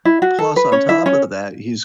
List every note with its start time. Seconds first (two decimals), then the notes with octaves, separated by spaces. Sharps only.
0.05 E4
0.22 F#4
0.39 A4
0.56 B4
0.72 C#4 C#5
0.89 E4 E5
1.06 C#4 C#5